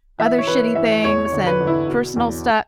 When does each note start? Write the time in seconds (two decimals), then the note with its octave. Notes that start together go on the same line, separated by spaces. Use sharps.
0.19 E3 E5
0.38 C#5
0.47 E3 B4
0.75 E3 E5
1.04 E2 C#5
1.25 C#5
1.32 D3
1.46 B4
1.61 D3
1.67 E4
1.88 B2
2.16 E2